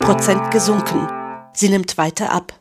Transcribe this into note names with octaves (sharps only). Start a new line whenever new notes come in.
C3 A3 G#5 B5